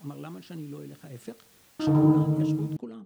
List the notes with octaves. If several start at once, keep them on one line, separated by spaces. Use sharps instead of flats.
D#4
D3
D#3